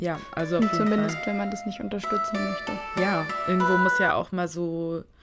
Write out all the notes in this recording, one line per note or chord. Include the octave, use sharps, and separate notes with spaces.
C#5
D5
E5
D#5
F5
E5
D5
A4
D5
E5
B4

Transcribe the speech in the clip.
Ja, also auf Und jeden Zumindest, Fall. wenn man das nicht unterstützen möchte. Ja, irgendwo muss ja auch mal so